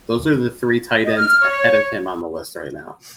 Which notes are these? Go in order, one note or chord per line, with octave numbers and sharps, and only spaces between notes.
D#5
F6
F6
C#5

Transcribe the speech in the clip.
Those are the three tight ends ahead of him on the list right now.